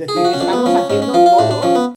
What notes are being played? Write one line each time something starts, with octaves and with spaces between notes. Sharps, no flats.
G#4
F3
F#4
C#4
F2 D4
B3
F3 C#4
C#4
G#2 C#4
C#4
F3 F4
F4
A2 D4
D4
F3 C#4
B3